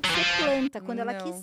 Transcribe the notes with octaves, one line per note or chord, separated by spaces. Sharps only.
F#3
E3
F3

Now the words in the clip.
de ser planta quando ela quis Não.